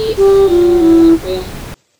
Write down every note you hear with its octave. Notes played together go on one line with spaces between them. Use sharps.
G4
F4
E4